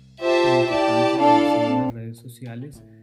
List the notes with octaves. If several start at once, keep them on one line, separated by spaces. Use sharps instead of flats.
F4 G4 C5 E5 A5
E4 G4 D5 A5
D4 A4 D5 F5 A5
C4